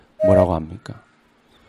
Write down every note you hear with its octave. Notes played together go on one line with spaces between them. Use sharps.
D#5